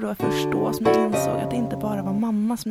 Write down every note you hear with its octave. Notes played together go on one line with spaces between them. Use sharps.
D3 F#4
E4 F#4 A4 D5 F#5
F2 C#3 G4 D#5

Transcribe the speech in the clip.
det var först då som jag insåg att det inte bara var mamma som